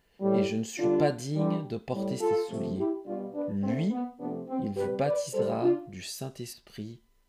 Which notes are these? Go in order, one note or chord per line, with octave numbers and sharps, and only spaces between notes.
A2 G3
D3 G3 D4 F4
D3 G3
A2 G3
F4 A4
C3 F3 A3
E4 G4
B2 G3 D4 F4
B3 D4
D3 A3 C4
B3
C3 F3 A3 B3 D4
C4
C3 G3 G4 B4
B4 D5
D3 G3 A4 C5
D4 F4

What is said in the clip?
et je ne suis pas digne de porter ses souliers. Lui, il vous baptisera du Saint-Esprit